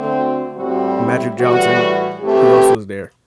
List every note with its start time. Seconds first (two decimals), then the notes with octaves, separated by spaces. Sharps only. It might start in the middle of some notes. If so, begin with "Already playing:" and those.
Already playing: D3 A3 C4
0.15 F#4
0.56 A2 G3 C4 F#4
0.97 E4
1.39 A2 E3 G3 F#4
2.22 E3 A3 C4 G4